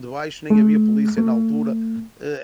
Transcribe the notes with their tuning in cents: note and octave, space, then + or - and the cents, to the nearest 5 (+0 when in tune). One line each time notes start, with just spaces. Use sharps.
A3 -40
A3 +35